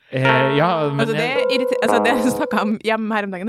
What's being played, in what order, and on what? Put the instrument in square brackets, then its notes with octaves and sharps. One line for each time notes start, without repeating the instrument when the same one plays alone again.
[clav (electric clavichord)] A3 A#4
[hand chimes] B4 C5
[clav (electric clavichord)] G#2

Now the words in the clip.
Eh, ja, men Altså det, jeg, irriter- altså det snakka om hjemme her om dagen.